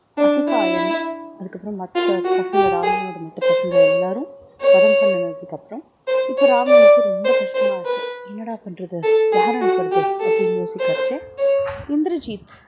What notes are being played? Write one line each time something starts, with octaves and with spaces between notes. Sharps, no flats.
D4
E4
F4
F#4
G4
G#4
C5
C#5
C#5
C5
C#5
D5
C5
C5
B4
A4
G#4
F#4
G4
A4
C5
C#5